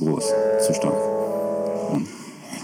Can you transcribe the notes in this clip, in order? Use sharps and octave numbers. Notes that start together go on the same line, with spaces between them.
A2 E3 G#3 A4 C#5
A4 C#5
B4 D5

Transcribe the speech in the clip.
groß, zu stark. Ja.